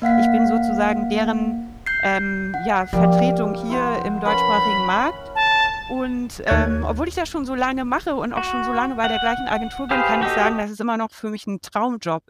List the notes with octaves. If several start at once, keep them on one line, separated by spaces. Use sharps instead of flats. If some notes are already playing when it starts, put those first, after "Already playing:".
A#3 F5 F#5 B6
G6 C7
F#5
F3 G3 A#3 G4
E4 C5 F#5
C#4 A#4 B4 B5
A5
D#2 C#5 F#6 G#6
F#4
F#5
G4 G#4 B4 C5 F5
F#4 G4 A4 D#5